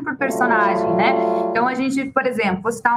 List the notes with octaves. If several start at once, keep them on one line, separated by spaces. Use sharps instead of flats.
F#3 G3 A3 F4